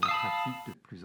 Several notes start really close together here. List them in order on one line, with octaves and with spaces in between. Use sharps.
D#6 E6 F5 A5 B5